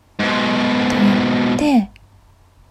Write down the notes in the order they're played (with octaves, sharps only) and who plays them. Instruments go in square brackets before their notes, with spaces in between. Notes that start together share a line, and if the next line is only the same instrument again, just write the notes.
[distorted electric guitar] G#2 B2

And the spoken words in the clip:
と言って、